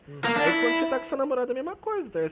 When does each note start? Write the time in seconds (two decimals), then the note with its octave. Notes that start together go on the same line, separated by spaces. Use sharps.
0.25 A#3
0.36 D4
0.47 E4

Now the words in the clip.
Uhum. Aí quando você tá com sua namorada é a mesma coisa, tá ligado?